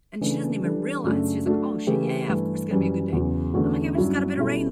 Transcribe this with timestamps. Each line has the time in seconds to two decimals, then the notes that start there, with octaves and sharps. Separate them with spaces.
0.21 C#3 E3 A3 D4
0.62 E3 G3 D4 A4
1.04 F#2 C#3 F#3 A3 D4
1.46 F#3 A3 D4 F#4 A4
1.87 C#3 E3 A3 C#4 G4
2.29 G2 E3 A3
2.71 F#2 E3 G3 C#4
3.13 E2 C#3 F#3
3.53 E2 D3 A3 C#4 F#4
3.95 G2 F#3 C#4 E4
4.37 B2 G3 C#4 E4 A4